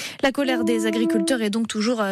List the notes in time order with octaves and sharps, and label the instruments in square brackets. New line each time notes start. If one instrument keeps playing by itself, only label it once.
[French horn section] E4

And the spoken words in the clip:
La colère des agriculteurs est donc toujours